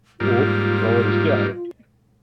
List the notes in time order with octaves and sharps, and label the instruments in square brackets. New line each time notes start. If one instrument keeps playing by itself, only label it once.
[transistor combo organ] G#2 G3 A#3 [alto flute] F4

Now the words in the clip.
o provo a rischiare.